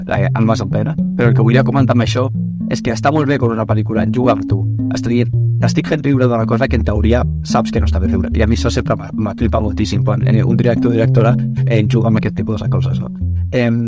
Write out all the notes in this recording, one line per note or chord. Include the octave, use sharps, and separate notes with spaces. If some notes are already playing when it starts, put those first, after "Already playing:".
Already playing: F#3
C3
C4
D#3
F#3
C3
A3
A2
A2
F3
A3
A2
C#4
A2
A2
A3
C#4
A2
C4
A#2
A#2
F3
C4
A#2
A3
D#2
D#2
D#3
A3
D#2
A#3
D#2
C#4
D#3
A#3
D#2
C4
C3
C3
F#3
C4
C3
A3
C3
C3
F3
A3
C3
F#3
F2